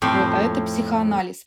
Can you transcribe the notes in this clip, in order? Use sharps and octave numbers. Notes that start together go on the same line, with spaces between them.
F2 A2 G5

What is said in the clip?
Вот, а это психоанализ.